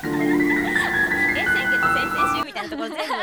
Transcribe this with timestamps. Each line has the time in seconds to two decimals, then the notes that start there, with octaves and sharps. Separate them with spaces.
0.03 D3 F#3 A3 D4 F4 A#6
0.21 C7
0.40 B6
0.56 A#6
0.76 A6
0.94 G#6
1.11 B6
1.28 C7
1.46 F#6
1.83 E6
2.18 D6